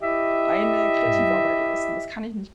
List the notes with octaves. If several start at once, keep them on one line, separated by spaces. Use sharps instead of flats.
E4 G4 D#5 E5